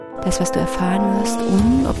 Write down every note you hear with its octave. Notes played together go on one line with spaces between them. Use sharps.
C4
A#3
A#3